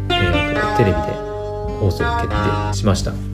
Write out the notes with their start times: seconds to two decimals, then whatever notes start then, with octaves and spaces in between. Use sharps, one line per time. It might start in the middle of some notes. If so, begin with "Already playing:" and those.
0.10 F4
0.33 D4
0.55 G#3
2.00 A#3
2.30 G#2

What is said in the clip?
え、ー、とテレビで放送決定しました。